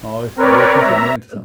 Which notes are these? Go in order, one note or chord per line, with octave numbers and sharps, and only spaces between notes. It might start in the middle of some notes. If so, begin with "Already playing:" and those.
C4 A#4 B4 C#5 D5
E5 A#5